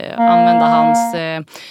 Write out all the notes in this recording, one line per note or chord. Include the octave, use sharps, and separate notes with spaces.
A#3